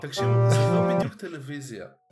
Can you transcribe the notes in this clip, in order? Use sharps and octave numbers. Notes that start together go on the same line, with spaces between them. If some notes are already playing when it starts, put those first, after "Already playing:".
A#2 G3
F3